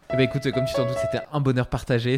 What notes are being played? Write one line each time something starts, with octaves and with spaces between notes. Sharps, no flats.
E5
E5
C#5
E5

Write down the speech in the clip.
Eh ben écoute, comme tu t'en doutes, c'était un bonheur partagé.